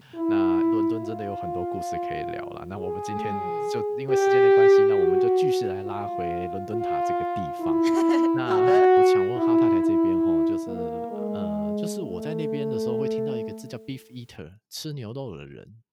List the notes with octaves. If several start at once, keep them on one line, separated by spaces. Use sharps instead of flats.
E4
F4
G#4
G4
F#4
F4
F4
E4
F#4
E4
E4
A#3
G#3
A3